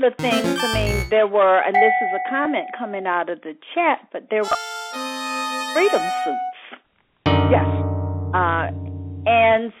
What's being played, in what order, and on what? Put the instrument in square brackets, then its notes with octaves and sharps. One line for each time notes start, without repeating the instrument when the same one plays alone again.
[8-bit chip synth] D#3
A#3 C4 E5
F3 C#4
A5 D6 G6
G#1
B1 C#7
[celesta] F#5 G5 B6 C#7
[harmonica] A4 F5
[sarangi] C4 [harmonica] D#5 [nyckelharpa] A5 D#6
[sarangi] F#5
[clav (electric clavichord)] F#2 D3 D#3 D#4 D5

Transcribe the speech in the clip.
the things, I mean, there were, and this is a comment coming out of the chat, but there were freedom suits. yes, Uh, and